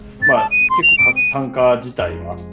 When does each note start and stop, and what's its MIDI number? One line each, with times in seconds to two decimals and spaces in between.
0.23 0.32 93
0.36 0.47 81
0.51 0.69 99
0.70 0.79 84
0.83 0.95 101
0.98 1.11 98
1.17 1.31 99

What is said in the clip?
まあ、結構単価自体は、